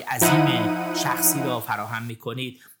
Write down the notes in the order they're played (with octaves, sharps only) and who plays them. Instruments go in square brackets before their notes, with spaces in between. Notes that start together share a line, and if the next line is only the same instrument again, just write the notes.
[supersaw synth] F3 D#4 E4 F#5 D#7